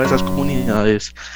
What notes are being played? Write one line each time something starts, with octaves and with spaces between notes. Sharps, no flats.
F#2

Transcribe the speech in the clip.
a esas comunidades